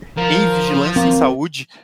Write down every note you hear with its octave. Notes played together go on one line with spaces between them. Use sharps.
F3 A#4
A#3 C4